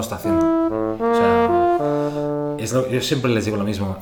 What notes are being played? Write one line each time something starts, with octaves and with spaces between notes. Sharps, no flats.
E4
A2
A#3
F4
D3
D3